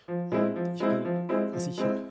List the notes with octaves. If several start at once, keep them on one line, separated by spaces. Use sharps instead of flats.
F3
G#3 C4 E4
F3
G#3 C4 E4
F3
G#3 C4 E4
F3
G#3 C4 E4